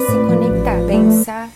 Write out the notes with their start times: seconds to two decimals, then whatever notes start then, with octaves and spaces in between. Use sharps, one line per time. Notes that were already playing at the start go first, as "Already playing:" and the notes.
Already playing: C4 B4 D5
0.09 A2
0.29 F3
0.50 A1
0.72 F3
0.94 A3